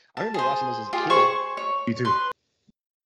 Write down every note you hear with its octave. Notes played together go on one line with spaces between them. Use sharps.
A5
G#4 C5
F4 G4 G#4
G#4 C5 C#6
C#5
B4 C6